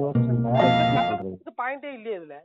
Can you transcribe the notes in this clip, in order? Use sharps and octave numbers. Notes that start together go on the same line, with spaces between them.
C2 B2 A#3
F2 D#5 F5 A5